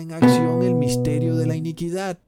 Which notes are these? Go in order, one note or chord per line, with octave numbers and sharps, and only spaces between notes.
B2 B3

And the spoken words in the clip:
en acción el misterio de la iniquidad.